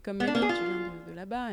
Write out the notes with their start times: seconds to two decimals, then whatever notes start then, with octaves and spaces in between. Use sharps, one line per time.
0.20 B3
0.27 D4
0.35 A#3
0.42 G#4
0.49 F4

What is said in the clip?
comme Meryl, tu viens de, de là-bas.